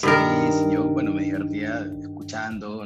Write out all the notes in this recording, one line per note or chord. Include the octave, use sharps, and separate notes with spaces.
G2 D#3 A#4